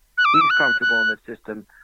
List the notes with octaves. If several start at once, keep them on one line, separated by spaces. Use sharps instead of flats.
F#6
D6
E6
D6
F#6
F#6